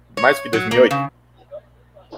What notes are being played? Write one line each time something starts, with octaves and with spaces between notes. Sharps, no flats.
C#5
F#3
A#3
C#3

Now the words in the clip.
Mais do que 2008?